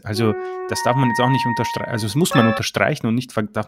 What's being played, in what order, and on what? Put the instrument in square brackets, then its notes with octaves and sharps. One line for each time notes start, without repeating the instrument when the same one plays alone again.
[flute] F#4
A#5
[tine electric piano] C#5 E6 A6 [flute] G5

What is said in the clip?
Also das darf man jetzt auch nicht unterstreichen, also das muss man unterstreichen und nicht, darf